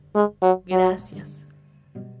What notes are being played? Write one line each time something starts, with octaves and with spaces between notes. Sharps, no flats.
G#3
F#3
F#3